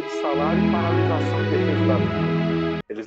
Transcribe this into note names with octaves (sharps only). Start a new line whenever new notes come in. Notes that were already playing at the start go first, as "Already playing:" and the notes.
Already playing: E4 G#4
E2 E3 G#3
G#2 G#3 C#4 F#4
G#2 G#3 F#4 B4
G#2 F#3 E4 G#4
E2 E3 G#3
E2 E3 G#3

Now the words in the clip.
de salário e paralisação em defesa da vida. Eles